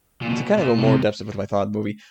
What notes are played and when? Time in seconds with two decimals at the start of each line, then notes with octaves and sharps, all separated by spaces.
0.22 A#2
0.30 B2
0.57 A#2
0.79 B2
0.84 C3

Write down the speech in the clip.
to kind of go more depth with my thought of the movie.